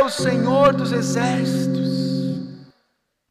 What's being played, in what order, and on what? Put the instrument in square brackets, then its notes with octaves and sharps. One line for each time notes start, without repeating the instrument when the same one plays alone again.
[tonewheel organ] C#3 F#3 C4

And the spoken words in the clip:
o Senhor dos exércitos.